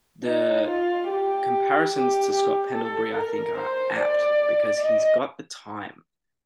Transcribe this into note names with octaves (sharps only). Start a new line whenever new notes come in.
D#4
F4
G4
G4
G4
A4
A#4
C5
D5
D#5